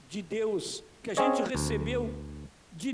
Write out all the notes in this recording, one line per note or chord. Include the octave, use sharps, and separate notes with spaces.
C4 C#4 G#4 C#5 D#5
D2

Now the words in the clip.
de Deus, que a gente recebeu de